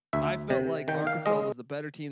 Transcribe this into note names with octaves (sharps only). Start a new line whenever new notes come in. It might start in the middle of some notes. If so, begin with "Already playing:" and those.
D2 E5
C3
D#3 G5
F5
G#3 D#5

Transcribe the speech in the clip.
I felt like Arkansas was the better team.